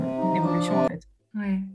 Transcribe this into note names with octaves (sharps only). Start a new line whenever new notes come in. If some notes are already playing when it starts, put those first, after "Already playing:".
Already playing: C3
D#4
F3
D4
C3 D4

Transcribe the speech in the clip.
d'évolution, en fait.